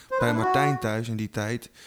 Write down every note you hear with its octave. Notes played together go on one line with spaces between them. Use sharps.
C5
B4
D4
E4
F#4